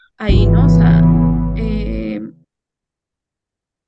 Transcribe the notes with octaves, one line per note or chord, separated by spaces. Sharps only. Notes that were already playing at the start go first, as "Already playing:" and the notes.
G#1 C#3 E3 B3 F4